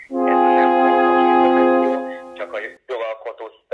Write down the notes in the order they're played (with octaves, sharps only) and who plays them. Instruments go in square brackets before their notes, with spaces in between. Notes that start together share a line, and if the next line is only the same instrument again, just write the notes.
[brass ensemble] C4 F4 G#4